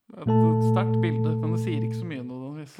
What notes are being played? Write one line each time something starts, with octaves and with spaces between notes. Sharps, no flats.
A#2 A3 A4 A5